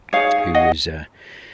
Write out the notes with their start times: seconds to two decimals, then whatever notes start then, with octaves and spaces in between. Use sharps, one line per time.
0.13 D#4 G#4 C#5 F5
0.55 D#5 F#5